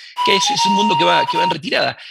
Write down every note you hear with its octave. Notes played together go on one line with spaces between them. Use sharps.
B5
G#5
A#5
B5
A#5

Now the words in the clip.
que es, un mundo que va, que va en retirada.